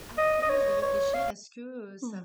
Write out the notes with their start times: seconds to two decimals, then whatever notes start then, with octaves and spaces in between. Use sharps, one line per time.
0.18 D#5
0.42 D#5
0.50 C#5
0.82 C#5
1.14 F5